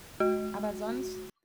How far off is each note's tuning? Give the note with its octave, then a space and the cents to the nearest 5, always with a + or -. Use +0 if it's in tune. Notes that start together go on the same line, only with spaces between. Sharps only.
G#3 +45 F#4 +0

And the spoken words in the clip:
Aber sonst,